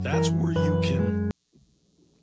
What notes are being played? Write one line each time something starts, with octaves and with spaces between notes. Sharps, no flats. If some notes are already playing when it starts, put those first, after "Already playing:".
Already playing: F#2
E3 A#4
F#2 B4
G#3